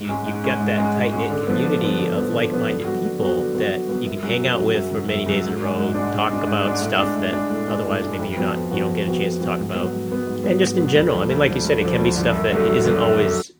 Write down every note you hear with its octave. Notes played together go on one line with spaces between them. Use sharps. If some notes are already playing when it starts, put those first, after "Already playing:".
Already playing: G#2
G#3 C#4
G#2
G#3 C#4
G#2
G#3 C#4
G#2
G#3 C#4
D3
F3 B3
D3
F3 B3
D3
F3 B3
D3
F3 B3
D3
F#3 B3 F#4
D3
F#3 B3 F#4
D3
F#3 B3 F#4
D3
F#3 B3 F#4
F#2
C#3 F#3
F#2
C#3 F#3
F#2
C#3 F#3
F#2
C#3 F#3
G#2
G#3 D4
G#2
G#3 D4
G#2
G#3 D4
G#2
G#3 D4
A2
G#3 D4
A2
G#3 D4
A2
G#3 D4
A2
G#3 D4
F2
F3 B3 F#4
F2
F3 B3 F#4
F2
F3 B3 F#4
F2
F3 B3 F#4
G#2
F#3 B3
G#2
F#3 B3
G#2
F#3 B3
G#2
F#3 B3
D2
D3 F3
D2
D3 F3
D2
D3 F3
D2
D3 F3
F#2
D3 F#3 A3
F#2
D3 F#3 A3
F#2
D3 F#3 A3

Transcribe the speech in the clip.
you you've got that tight knit community of like minded people that you can hang out with for many days in a row, talk about stuff that otherwise maybe you're not you don't get a chance to talk about and just in general i mean like you said it can be stuff that isn't always